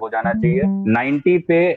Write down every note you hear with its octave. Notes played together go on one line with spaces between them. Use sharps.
F#3
A3
E3
F#3
G3